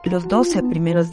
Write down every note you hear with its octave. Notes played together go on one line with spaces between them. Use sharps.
F#4
F4
D#4
B3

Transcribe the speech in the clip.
los 12 primeros